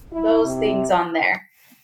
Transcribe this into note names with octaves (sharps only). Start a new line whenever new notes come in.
E4
C3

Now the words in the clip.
those things on there.